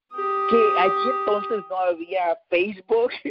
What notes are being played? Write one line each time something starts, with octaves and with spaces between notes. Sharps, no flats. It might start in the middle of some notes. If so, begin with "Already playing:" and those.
G4 D#6